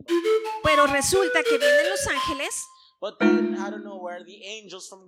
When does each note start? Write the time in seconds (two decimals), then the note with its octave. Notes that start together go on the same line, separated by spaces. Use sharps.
0.09 F4
0.24 A4
0.45 A5
0.64 C#6
0.86 G#5
1.13 B4
1.44 A#4
1.60 D5
1.84 C#5
2.14 C6
3.21 G#3 A3 D#4 F4